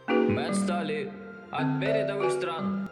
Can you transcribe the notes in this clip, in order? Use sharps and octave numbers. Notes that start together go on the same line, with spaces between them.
A#3 C#4 D#4 F#4 G#4 B4
G3
D3 C4
C5 D5 E5
F#4 B4 G#5
G3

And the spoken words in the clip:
«Мы отстали от передовых стран